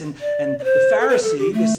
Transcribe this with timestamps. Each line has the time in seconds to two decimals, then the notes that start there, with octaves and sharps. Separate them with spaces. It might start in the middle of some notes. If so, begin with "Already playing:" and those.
0.20 D5
0.59 D5
0.64 C5
1.00 A4
1.09 B4
1.23 A4
1.38 G4
1.53 A3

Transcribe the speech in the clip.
And, and the Pharisee, this,